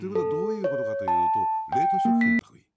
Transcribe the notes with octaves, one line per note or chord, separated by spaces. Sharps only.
A4
C#5
A5
G5
A#3
B6